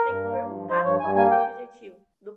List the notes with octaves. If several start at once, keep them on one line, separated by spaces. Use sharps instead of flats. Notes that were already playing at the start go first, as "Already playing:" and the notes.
Already playing: A#4
G2
A#3
G2
F3
F3 C5
G2 C#5
G2 G#5
A#3 G#5
G5